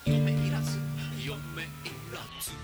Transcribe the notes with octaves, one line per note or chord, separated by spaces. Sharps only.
D3 A#3 D5